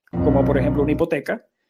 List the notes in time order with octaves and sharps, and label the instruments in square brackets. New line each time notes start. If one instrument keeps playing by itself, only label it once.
[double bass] B1 F2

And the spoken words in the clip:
como por ejemplo una hipoteca,